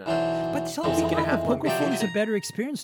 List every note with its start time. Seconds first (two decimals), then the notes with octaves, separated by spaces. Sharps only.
0.06 B1 E3 F#3 D4 C5
0.83 F2 G#2 E3 G#3 A3 C4
1.66 C3 F3 F#3 G4 D5 G5
2.00 A#5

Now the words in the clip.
Uh, But so, A week and a somehow half the on Pocophone is a better experience